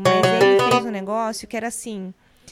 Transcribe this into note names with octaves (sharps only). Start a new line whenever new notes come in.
F#3
F#3
G3
B3
B3